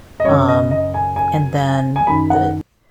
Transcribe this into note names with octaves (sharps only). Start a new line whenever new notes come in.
D#5
F#2 C#3 C#5
D#5
D#5
G#5
G#5
G#5
F#2 D#3 B5
F#5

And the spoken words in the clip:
um, and then the,